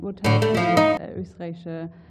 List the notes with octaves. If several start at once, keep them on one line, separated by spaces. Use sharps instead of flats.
A2 D3
A3
F3 E4
D#4